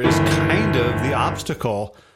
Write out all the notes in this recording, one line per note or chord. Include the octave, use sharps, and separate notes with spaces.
G1 D#2 E3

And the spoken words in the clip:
is kind of the obstacle